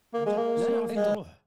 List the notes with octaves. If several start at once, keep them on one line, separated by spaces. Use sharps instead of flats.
A#3
G#3
A#3
G#3